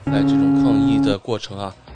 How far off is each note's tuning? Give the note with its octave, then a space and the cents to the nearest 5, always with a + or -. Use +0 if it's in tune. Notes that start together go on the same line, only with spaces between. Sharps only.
D3 -20 C#4 -5